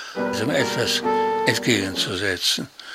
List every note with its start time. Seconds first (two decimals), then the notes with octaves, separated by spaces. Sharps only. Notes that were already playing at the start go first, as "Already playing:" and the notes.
0.15 E2 B2 G3 A#3 B4
0.59 E2 B2 G3 A#3 A#4
1.03 E2 B2 G3 A#3 A4
1.48 E2 B2 G3 A#3
1.94 F3 A3 C#4